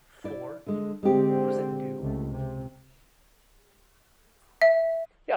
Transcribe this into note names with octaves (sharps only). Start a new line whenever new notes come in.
E4 D5
D3 G#3
D3 G#3 C4 G4
C#2 A3
C3
E5